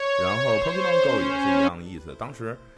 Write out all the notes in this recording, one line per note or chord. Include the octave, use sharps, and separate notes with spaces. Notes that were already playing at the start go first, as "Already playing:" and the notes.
Already playing: C#5
C#5
C5
C#4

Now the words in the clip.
然后 Pokemon Go 也是一样的意思，当时。